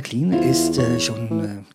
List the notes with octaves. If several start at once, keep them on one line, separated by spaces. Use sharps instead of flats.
E2 E4 F4 C5
C#5
E3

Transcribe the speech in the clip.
Klien ist äh, schon, äh,